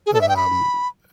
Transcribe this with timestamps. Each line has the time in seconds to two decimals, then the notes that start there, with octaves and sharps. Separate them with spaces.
0.06 G#4
0.14 A4
0.21 E5
0.29 G5
0.36 B5